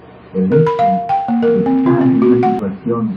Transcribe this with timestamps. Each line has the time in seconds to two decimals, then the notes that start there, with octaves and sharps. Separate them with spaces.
0.52 A#4
0.67 B5
0.79 F5
1.09 G5
1.28 A#3
1.43 A#4
1.66 C4
1.86 F4
2.01 C4
2.22 F#4
2.43 F#5